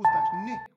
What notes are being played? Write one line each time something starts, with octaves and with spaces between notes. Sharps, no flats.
A5